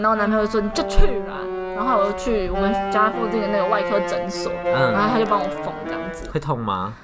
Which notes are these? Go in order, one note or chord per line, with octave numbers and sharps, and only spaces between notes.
A3
G3
F#3
G3
F3
F3
F3
D#3
D3
D#3
E3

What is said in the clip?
然后我男朋友就说你就去啦，然后我就去我们家附近的那个外科诊所，然后嗯，他就帮我缝这样子。会痛吗？